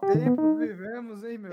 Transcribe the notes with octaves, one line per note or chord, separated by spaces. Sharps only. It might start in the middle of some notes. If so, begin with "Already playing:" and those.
G4
D#3
B3
D#4